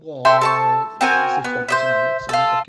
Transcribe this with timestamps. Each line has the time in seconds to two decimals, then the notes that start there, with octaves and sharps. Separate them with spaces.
0.25 A4 E5 G5 C6
0.41 A4 A5 C#6
1.01 C4 F#4 A#4 G#5
1.44 B3
1.68 C5 D#5 E5
2.29 F4 A4